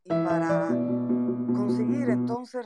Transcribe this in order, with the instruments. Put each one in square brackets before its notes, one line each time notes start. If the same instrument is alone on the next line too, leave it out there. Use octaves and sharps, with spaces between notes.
[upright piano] E3 E5
E3 E5
E3 D5
B2
B2
B2
B2
B2
B2
B2
B2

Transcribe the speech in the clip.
y para conseguir entonces